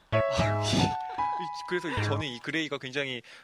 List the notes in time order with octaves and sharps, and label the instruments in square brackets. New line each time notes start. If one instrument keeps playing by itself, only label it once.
[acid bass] A2 [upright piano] C#5 E5
[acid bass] G#2 [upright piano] E5 G#5
[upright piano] F#5 A5
G#5 B5
[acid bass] G#2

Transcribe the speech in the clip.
아, 이- 그래서 저는 이 그레이가 굉장히